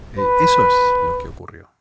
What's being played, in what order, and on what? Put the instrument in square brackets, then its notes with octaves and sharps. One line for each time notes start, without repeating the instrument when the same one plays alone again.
[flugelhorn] B4